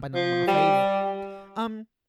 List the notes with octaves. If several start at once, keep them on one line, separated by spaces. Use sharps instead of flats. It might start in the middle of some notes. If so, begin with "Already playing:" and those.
F3
G3